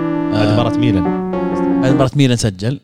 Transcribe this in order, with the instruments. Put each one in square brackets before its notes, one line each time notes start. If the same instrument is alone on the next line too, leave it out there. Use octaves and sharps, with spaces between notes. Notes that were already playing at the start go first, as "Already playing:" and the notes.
Already playing: [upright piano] E3 [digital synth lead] D4
[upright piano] F#3
[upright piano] F3 [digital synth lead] C#4
[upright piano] F3
F3
[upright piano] D#3 [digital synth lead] D4